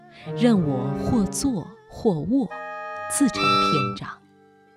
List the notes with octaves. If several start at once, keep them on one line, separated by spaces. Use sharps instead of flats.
D#3
C#3 G3
D#5 G#5
G2 D6 E6